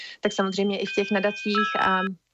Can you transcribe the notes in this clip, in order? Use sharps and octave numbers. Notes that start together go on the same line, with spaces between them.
G7
G6 D#7
E6 G#6